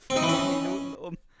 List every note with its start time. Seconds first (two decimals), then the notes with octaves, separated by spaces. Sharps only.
0.10 C4
0.16 D#4
0.23 E3
0.29 C#4